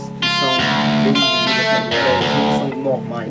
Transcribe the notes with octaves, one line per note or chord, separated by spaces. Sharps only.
F4
D2
F4
A3
F#2
D2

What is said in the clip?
que são bem de vida até agora, eles não são normais.